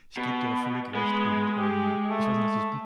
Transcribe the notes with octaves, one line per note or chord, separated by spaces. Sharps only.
B2
G#3 B3
G4
A3